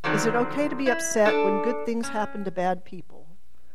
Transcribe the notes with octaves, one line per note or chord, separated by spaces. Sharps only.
D3 D#3 F3 F#3 C4 D4
E4
D4 A4
C#4